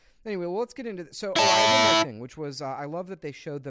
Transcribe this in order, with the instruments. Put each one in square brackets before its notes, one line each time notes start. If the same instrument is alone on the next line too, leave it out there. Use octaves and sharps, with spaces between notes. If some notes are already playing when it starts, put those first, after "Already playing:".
[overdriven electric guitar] E4 A5